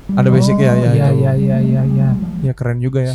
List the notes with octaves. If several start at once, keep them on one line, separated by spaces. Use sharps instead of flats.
G3
F#3
G3
A3
A3
G#3
G3
F#3
G#3
F3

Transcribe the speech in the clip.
Ada basic ya, ya, Oh, ya. iya iya iya iya iya. Ya keren juga ya.